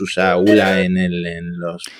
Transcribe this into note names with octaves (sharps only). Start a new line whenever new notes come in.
B4
D#5
C#5
B4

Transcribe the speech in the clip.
usa ULA en, el, en los...